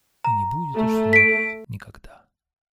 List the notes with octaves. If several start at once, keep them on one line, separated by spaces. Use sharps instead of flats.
A#5
A3
B6 D7